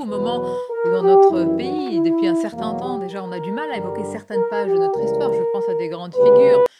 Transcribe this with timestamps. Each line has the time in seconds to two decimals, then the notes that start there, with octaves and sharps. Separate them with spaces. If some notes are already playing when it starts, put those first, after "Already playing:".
0.09 E2 B2 F#3 B4
0.70 A#4
1.00 G4
1.30 F#2 E3 G3 E4
1.60 F#4
1.91 E4
2.52 E2 B2 F#3 A#3
2.81 G4
3.12 A#4
3.72 G2 D3 G3
4.34 A#4
4.64 G4
4.94 C#2 C#3 E3 G3 A#4
6.16 D2 C#3 G3 B4